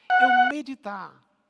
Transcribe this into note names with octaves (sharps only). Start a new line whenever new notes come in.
F#5